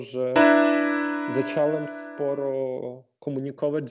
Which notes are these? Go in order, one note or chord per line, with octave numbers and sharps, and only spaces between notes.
D4 E4 B4 E5 A#5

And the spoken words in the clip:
że zacząłem sporo komunikować